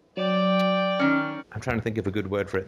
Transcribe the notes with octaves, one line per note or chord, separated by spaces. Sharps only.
F#3 D5 G5
D#3 C#4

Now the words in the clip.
I'm trying to think of a good word for it.